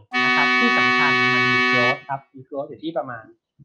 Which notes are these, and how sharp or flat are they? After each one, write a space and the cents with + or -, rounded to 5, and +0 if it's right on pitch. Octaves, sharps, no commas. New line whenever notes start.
B3 +20 F#4 +25